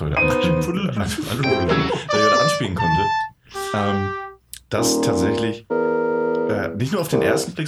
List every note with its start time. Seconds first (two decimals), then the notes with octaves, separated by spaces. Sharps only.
0.17 B3 D#4 C5 D#7
0.96 G#3
1.26 A1
1.44 G#2 A3 C4 E4 G5
1.70 F1 C#2 D#3 F#3 E4 E6 G#6
2.10 D5
2.79 A5
3.56 G4
4.77 D#1 A#2
5.70 E2 A#4
7.12 C2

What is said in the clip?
heute anspielen, Aschenpuddelchen. Aschenpuddelchen, das ich heute anspielen konnte. Ähm, das tatsächlich äh, nicht nur auf den ersten Blick,